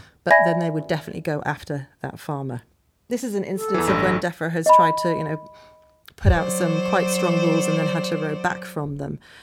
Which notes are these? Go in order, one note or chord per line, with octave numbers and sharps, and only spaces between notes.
D5 E5 G#5 B5 G#6 A#6
A4
E2 E3
A1 G2
D#5 B5
F#3 C5 D5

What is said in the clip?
but then they would definitely go after that farmer. This is an instance of when DEFRA has tried to you know put out some quite strong rules and then had to row back from them.